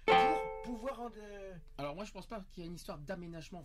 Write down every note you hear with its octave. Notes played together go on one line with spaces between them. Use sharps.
A4 C5 G5